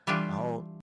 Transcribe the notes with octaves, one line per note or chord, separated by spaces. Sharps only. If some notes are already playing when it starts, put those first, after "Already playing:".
E3 G3 A3 D4 F4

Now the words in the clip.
然后